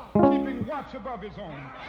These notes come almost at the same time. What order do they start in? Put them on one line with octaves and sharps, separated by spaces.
G#3 F4 C#4